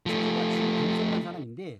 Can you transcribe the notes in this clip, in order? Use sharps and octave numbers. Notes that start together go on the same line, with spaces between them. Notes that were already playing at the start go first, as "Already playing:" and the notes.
F3 A3